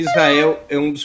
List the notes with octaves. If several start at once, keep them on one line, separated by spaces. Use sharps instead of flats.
F5
D#5
D5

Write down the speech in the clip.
Israel é um dos